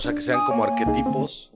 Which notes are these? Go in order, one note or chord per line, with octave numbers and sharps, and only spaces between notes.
D4
G#5 D#6
A#3 C#5
A#3
C2 D#4 G#4
D3 A3 C4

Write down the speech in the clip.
sea que sean como arquetipos,